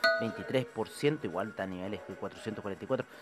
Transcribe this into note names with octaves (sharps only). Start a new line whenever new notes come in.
E5 D#6 F#6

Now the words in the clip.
23%, igual está a niveles de 444,